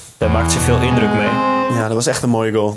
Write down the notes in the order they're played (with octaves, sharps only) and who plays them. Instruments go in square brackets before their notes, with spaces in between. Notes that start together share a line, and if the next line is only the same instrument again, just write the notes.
[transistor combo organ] E2
B2
G#3
C4